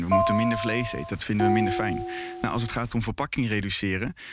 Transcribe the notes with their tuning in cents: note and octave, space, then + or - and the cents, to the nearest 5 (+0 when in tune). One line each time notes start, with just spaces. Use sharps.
E5 +35 C6 +0
F4 +0 F#5 +10